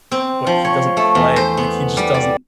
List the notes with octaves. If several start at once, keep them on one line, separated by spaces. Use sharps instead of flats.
C4
F3
C#5
A3
E2
C5
B3
G3
D5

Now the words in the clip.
but he doesn't play like he just doesn't.